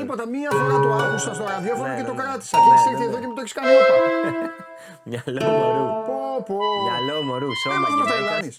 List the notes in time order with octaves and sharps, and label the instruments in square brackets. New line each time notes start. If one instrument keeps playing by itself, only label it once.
[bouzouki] C#3
F#5
G5
A#5
[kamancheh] C5 E5
E4
[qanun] A3
[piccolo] B5
C6
D6
E5